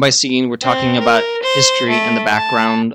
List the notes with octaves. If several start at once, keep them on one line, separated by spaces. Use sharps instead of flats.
C4
A#4
C5
A3
A5